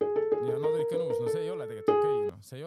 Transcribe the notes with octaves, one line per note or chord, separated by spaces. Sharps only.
G#4
A4
G#4
A4
A#4
A#4
B4
A#4
A4
G#4